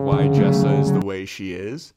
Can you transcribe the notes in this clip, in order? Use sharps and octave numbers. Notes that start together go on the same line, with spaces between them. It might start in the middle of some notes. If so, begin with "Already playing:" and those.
Already playing: C#3
D3
F#3 A3
D3
F#3